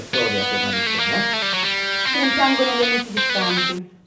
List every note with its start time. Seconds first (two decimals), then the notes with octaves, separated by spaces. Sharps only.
0.14 B3
0.73 A#3
0.86 A3
0.99 A#3
1.33 A3
1.42 G3
1.53 F#3
1.63 G3
2.05 C4
2.14 B3
2.23 A#3
2.82 B3
3.17 C4
3.30 B3
3.42 A#3
3.50 B3
3.57 C4